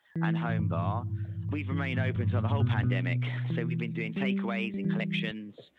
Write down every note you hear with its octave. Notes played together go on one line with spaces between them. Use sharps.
E3
A2
G2
A2
G2
G2
E3
A2
G2
A2
B2
B2
E3
G3
G3
E3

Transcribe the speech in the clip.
and Home Bar. We've remained open throughout the whole pandemic. So we've been doing takeaways and collections,